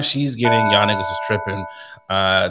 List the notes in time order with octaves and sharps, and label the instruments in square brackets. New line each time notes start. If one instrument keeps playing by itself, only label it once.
[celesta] D5 E5 A5 B5 F#6 C#7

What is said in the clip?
she's getting y'all niggas is tripping uh,